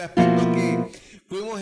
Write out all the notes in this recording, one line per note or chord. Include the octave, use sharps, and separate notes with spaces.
B2 F3 A#3 E4 F4